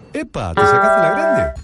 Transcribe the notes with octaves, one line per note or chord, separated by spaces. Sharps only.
G3 G#4
E5
E5